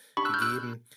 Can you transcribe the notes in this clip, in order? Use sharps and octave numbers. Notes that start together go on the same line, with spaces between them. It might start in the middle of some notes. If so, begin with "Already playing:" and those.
D4 G4 B5 C#6
E6 F#6
F6 G6
E6 F#6